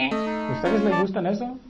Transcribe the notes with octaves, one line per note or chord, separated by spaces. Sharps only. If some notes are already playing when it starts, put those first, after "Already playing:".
A3 D#5
D#4
C#4 F4
D5 A5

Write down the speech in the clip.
¿Ustedes les gustan eso?